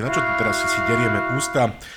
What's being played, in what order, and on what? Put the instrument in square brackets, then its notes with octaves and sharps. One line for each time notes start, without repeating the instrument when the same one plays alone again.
[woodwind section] E4 F#4 F5